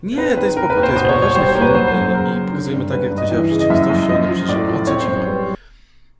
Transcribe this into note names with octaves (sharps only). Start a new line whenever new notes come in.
C4 B4
D#3 B4
C4 A#4
B4
D#2
C5
B2 C5
C#5
B2
C#5
G3 C5
C5
A#3
B4
F#3 C5
C5
F#2
C5
C#3 A#4
C#3
D3
G2
G2 B4
G2
D#5
E3
C#3
D#5
F#2 E5
F#2
F3 D#5
F3
A2 D5
F3
C4 C#5
C5
F#2
G3 B4